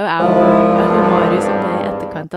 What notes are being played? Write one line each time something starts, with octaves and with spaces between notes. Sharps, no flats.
C2 D#3 F3 G#3 E4
G#1 E2 G2